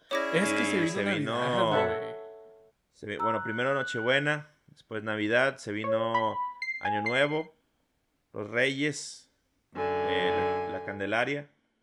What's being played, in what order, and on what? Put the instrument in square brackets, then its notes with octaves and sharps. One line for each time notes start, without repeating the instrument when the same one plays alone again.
[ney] C#4 [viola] E4 G#4 [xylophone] C#5 D6 A#6 [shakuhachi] D5
[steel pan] A4 C#5 E5 F#5
[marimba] A#5 E6 [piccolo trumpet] F#6
[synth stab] C#5
B5
C7
G#5
C7
[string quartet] F#2 D3 G#5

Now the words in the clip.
Es que se vino se Navidad, güey. bueno, primero Nochebuena, después Navidad, se vino Año Nuevo, los Reyes, eh, la, la Candelaria,